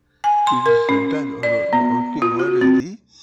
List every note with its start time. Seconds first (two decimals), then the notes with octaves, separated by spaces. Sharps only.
0.24 G#5
0.47 C6
0.66 A#4
0.89 C#4
1.43 D5
1.73 B3
2.22 F4
2.40 F#4
2.61 C4